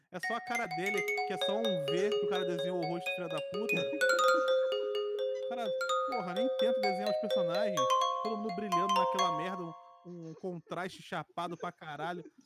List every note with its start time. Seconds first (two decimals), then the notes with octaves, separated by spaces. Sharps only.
0.23 F#5 A#6
0.47 F#5
0.55 C7
0.71 F#5
0.86 C#7
0.94 G#4 C7
1.08 C#7
1.18 F#5
1.41 C#5
1.65 C#5
1.88 G#4
2.12 G#4
2.35 C#5
2.59 C#5
2.83 F#5
3.06 C#5 D#7
3.30 C#5
3.38 F7
3.54 G#4
3.69 D#7
3.77 C#5
4.01 C5 F#6
4.09 F6
4.19 D#6
4.24 C5 F6
4.48 C5
4.72 G#4
4.95 G#4
5.19 C5
5.43 C5
5.66 C5
5.81 F6
5.89 C5 D#6
6.12 F#5
6.36 C5
6.59 C5
6.83 F#5
7.07 D#5
7.31 C5
7.55 D#5
7.77 C5 C#6
7.90 C6
8.01 F5 C#6
8.25 F5
8.49 F5
8.72 F5 C6
8.89 C6
8.96 C5 A#5
9.19 F5 C#6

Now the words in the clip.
É só a cara dele, que é só um V que o cara desenhou o rosto filho da puta. Cara, porra, nem tenta desenhar os personagens. Todo mundo brilhando naquela merda, um, um contraste chapado pra caralho.